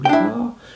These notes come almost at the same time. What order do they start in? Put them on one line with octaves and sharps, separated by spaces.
G5 D4 E4